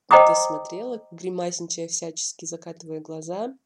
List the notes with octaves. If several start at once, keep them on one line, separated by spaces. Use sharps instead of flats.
C5 D#5 G5 A#5 D6 D#6